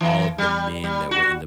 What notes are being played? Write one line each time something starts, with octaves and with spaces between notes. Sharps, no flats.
E3
G3
G3
F#4